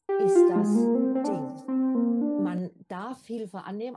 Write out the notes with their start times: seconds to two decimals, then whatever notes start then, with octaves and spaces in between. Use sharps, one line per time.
0.09 G4
0.35 F4
0.56 G#3
0.75 A#3
0.95 C4
1.15 C4
1.24 D4
1.33 C4
1.68 C4
1.95 A#3
2.21 D4